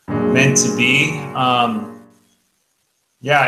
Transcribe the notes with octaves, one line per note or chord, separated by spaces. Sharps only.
G2 A#2 F#3 G#3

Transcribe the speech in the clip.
meant to be. Um, yeah.